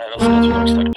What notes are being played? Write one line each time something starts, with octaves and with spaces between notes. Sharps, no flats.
D#2 A#3